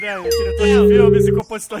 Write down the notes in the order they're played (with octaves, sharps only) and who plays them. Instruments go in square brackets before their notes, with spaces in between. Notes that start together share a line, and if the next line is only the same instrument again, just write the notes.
[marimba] D2 A#4
G3 G#4
G#4
C3 G4